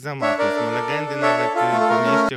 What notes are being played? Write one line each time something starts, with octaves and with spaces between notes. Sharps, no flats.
D4 C#5 E5
D4 A#4 D5
A4
A4
D4
D4
A4 C#5 E5
A4
F4 A4
A3
A4
A3 A#4
C#4
A#4